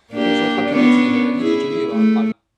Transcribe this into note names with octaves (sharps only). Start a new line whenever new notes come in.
A#3 D4 G4
B3 C#4 D4
E4 G#4
A3